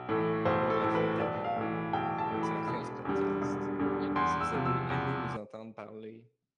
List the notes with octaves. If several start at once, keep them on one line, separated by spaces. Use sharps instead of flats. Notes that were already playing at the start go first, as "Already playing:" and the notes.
Already playing: B1
A2 E3 A3
B1 C5
A4
A2 E3 A3
B4
B1 D5
F5
A2 E3
B1 G5
A5
A2 E3
B5
E1
E2 D3 G3
E1
E2 D3 G3
E2 C6
E6
C3 F3
E6
E2